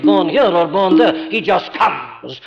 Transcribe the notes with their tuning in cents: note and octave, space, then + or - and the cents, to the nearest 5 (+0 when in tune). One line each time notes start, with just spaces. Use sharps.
D#4 -45
D#4 +45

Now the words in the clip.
born here or born there. He just comes